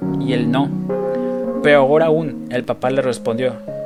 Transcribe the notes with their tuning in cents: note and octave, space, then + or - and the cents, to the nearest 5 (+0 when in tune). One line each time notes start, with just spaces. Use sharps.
D#3 -35 F#3 +0 C#4 +0
G#4 -40 C5 +0
A#3 +0 C5 +45